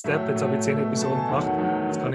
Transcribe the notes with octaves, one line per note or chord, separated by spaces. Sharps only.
A2 F#3 A3 E5
A2 F#3 A3
B2 A3 E5
B2 A3
A5
G#5
E2 D#3 F#3 A3 F#5
E2 D#3 F#3 A3
D#3 F#3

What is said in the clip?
Step, jetzt habe ich zehn Episoden gemacht, jetzt kann